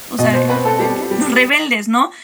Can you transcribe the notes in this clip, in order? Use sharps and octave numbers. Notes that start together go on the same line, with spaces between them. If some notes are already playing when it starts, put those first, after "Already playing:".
B2 D#5
C5
C4 B4
A4
G3
G3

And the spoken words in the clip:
O sea, los rebeldes. Los rebeldes, ¿no?